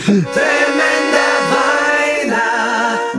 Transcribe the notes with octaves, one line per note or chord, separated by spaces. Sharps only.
C#4 B4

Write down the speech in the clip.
Tremenda vaina.